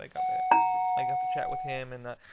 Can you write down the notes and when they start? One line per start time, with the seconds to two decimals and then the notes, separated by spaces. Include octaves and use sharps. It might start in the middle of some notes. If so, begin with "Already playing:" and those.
0.16 F#5
0.51 A#5